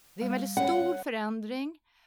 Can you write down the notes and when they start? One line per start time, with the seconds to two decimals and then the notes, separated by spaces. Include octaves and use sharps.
0.21 G3
0.57 C#4 C#5 F#5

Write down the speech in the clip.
det är en väldigt stor förändring